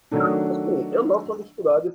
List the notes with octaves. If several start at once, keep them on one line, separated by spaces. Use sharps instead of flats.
D#3 F#3 A3 D4